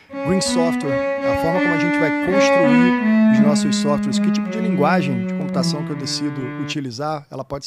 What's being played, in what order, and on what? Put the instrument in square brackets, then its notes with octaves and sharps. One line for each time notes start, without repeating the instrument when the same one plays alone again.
[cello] C#4
B3
C#4
C#4
D4
C#4
B3
A3
G#3
G#3
F#3
E3
D3